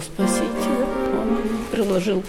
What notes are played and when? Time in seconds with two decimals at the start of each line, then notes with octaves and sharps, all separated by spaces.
0.19 G3 A#3 F4 C5
0.55 G3 A#3 D#4 G4 C#5
0.90 C4 G4 A#4
1.25 A#3 C#4 G#4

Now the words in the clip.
Спасителя, он приложил